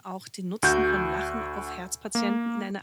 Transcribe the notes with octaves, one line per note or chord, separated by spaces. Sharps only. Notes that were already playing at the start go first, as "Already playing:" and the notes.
D2 F#4 G6
A#3